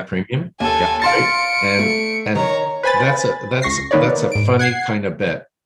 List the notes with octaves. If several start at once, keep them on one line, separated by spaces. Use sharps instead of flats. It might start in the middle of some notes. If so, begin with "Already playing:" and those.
D#2 A4 G#5
F5 C6 A6 C#7 D7
A3
D#3 C#5 A#5
B4 C5 G#5 B5 A6
C#2 C#6 A#6 C7
D#3 A#3 D#4 B4 C#5 D5
G#2 D7
F#5 G#6 C7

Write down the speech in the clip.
of premium. Yeah. Right? And, and that's a, that's, that's a funny kind of bet.